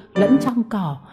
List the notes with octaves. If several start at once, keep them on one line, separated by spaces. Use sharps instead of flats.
D#2 D3 G3 D5